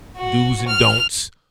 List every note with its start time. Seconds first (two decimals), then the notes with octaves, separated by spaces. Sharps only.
0.17 F#4
0.68 F6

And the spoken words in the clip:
do's and don'ts.